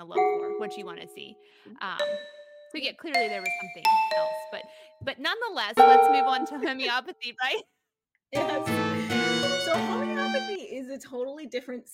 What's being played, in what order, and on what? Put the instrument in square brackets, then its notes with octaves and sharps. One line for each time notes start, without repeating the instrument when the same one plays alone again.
[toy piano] F4 G#4 F#5
[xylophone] D5
F5
D7
A5
D#5
[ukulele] A4 A#4 G5
[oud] D#4 G4
[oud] G#2 E3 A3 [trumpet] A4
[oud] E3 A#3 F4 [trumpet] F#5
[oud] F#4 C#5
[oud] A3 F4 [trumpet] G4
[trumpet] G5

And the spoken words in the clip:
to look for, what you want to see. Um, so yeah, clearly there was something else, but but nonetheless, let's move on to homeopathy, right? Yes. So homeopathy is a totally different.